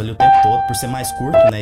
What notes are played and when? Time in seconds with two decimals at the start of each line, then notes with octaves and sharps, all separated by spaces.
0.20 G5
1.34 E5